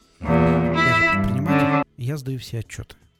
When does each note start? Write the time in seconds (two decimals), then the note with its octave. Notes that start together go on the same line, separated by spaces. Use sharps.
0.24 E2 A#2
0.74 E4
1.11 G2
1.46 D3 C#4